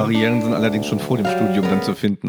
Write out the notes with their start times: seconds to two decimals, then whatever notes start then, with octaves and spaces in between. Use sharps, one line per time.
0.15 D4
0.47 D2
1.25 F#3 G3 A#4 F5
1.63 C#3 B3 A#4